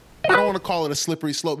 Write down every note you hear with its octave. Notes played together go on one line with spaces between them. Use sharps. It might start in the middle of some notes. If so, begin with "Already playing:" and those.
D#5
F#4
B4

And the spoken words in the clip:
I don't want to call it a slippery slope.